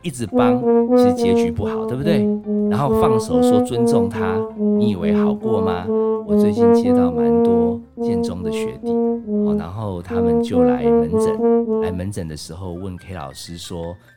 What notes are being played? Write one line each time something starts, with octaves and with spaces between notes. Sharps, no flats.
B3
A#3
B3
A#3
A3
G#3
G#3
A3
B3
A#3
A3
G#3
G#3
A3
A3
G#3
A#3
B3
A#3
A#3
A3
A#3
G#3
A#3
B3
A#3
A3
A#3
A3